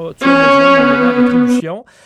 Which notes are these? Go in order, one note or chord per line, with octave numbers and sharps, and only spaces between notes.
C#4
B3